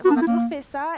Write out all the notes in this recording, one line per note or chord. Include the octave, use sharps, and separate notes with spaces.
F#4
D4
B3
E4
A#3